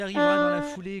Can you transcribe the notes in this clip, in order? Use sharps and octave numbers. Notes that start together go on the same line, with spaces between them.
D4